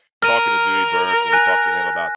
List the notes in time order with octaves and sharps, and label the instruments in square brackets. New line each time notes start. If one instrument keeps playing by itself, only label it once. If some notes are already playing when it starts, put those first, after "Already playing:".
[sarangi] A#4 [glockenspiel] F6 D#7
[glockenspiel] G#5 F#6 A#6